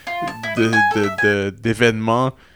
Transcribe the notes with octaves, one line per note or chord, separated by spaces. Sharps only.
F4
A5
E4
D#5
G#5
A4
E5
G#5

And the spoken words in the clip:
de, de- de- d'événements